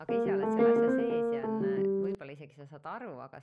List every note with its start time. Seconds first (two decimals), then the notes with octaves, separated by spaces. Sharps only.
0.09 A#3
0.26 G3
0.42 A3
0.59 A#3
0.76 A#3
0.87 C4
0.98 A#3
1.10 A#3
1.43 A3
1.60 G3
1.77 G3